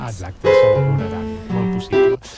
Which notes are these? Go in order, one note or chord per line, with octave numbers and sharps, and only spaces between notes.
F#4 G#4 A4 B4 C5
C#3
A3
F#3 G3
C4 E4 F4 G4